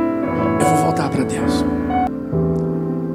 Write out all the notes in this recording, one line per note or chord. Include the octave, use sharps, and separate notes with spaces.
F#2 E3 B3 C#5
C#5
C#5 F#5
E2 E3 C#4
F#5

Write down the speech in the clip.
Eu vou voltar para Deus.